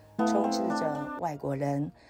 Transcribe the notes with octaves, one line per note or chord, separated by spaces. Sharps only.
A3 B3 E4 B4 F5 A5
C4
D4
D4